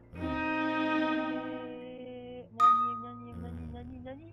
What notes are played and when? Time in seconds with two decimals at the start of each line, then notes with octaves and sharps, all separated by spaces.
0.17 C4 D#4
2.60 D#6